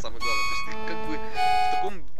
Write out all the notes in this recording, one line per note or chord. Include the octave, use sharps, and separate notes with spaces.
C#6 D#6
A3
G#4 F#5